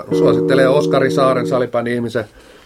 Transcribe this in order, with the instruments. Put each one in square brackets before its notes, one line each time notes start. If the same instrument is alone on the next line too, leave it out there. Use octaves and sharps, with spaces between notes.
[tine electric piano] E3 D4 F#4 A#4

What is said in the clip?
Suosittelee Oskari Saaren salipään ihmisen